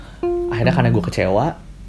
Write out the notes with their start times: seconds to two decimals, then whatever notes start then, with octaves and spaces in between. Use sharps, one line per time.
0.23 F4
0.64 F3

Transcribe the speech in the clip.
Akhirnya karena gue kecewa